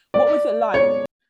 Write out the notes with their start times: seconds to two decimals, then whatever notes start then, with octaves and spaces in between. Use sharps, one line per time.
0.14 D5
0.74 C#5